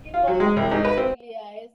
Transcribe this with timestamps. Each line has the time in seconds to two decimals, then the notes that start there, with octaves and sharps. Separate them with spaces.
0.14 F4
0.28 F#3
0.40 G#3
0.56 C2
0.71 G#2
0.84 B4
0.97 C4